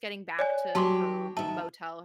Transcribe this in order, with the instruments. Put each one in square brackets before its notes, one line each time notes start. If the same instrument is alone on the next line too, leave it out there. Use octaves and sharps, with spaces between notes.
[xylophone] C#5 D5 G#5
[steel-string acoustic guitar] F#3 G4 [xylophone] A5 C6 D6
[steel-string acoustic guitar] D#3 E5 [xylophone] A5